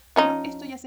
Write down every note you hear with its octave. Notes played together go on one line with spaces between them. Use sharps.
F3 C#4 D#4